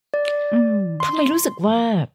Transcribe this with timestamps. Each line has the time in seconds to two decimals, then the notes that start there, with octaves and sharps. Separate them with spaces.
0.14 D5
1.00 C6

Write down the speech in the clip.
อืมทำไมรู้สึกว่า